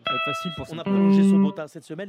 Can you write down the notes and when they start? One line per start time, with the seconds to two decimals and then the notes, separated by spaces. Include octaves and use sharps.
0.07 E5
0.86 G3